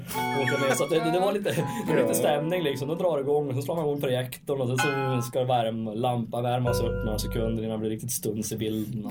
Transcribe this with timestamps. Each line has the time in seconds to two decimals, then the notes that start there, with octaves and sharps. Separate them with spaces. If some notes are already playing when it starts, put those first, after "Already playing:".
0.14 B2 A4 F#5 C#6
1.59 C4 G#5 B5
1.87 E3 B3 A4 B4
4.78 G#5 C6 E6 F#6
6.66 G1 F#3 B4 F6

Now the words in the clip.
åka ner. Så det, det var lite, det var lite stämning liksom. Då drar det igång och så slår man igång projektorn och sen så ska värm, lampan värmas upp några sekunder innan det blir riktigt stuns i bilden.